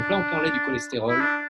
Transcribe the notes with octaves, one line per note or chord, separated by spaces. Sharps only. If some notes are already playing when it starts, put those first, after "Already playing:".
Already playing: D4
E4
D4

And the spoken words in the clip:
Là, on parlait du cholestérol,